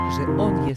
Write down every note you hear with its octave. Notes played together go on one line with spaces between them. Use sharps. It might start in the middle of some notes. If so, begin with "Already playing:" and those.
Already playing: F2 C6
C3 D#3